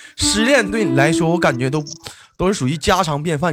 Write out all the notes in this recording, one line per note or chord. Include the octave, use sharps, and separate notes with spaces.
D4
E4